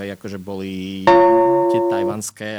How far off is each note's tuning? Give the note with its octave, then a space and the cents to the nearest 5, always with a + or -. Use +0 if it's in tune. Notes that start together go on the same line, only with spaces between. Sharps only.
F4 -10 C#5 +0 A#5 -35